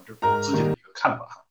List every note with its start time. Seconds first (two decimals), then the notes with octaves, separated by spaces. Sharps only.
0.22 G#2 A#4 A#5
0.53 D#3 G3 A#3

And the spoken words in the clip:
这是我自己的一个看法。